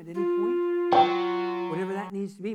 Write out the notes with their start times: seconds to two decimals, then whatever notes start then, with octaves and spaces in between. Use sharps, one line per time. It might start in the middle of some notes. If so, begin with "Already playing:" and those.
0.14 F4
0.92 F#3 G5